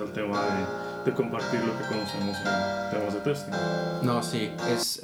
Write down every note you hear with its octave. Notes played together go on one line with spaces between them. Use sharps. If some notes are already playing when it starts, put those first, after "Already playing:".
Already playing: C2 C3 F3
A#1 A#2 G#3 C#4
C3 G3 A#3 E4
G5
G#5
A#5
G#5
G5
G2 G3 A#3 E4 F5
F2 E3 G3 C4
A#2 F3 C4 E4 C#5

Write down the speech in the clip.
al tema de, de compartir lo que conocemos en temas de testing. No, sí, es...